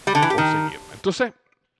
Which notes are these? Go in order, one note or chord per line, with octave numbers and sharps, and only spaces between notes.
G3
D3
E3
G4
D#3